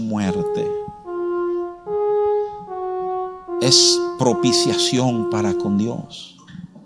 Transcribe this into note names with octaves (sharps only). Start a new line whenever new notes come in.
G#4
F4
G#4
F#4
F4
F4
F4